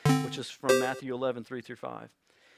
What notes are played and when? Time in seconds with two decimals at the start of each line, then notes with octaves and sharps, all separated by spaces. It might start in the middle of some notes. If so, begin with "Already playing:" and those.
0.06 D3 C4
0.69 G4 C5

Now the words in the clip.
which is from Matthew 11, 3 through 5.